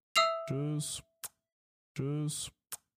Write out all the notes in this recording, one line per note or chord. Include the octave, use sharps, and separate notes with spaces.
E5 D#6 E6 C7 F7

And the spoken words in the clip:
Tschüss. Tschüss.